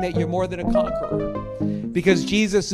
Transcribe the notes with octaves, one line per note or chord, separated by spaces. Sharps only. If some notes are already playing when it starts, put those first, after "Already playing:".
Already playing: A1 F#5
G#2 F3 A#3
A1
G#2 F3 A#3
D#5
G#1 E5
D#5
G#2 D#3 G#3
D5
G#1 C5
G#2 D#3 G#3
A#2
G3 C4 E4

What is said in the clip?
that you're more than a conqueror. Because Jesus